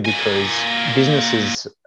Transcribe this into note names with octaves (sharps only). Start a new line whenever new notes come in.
A#3 G#5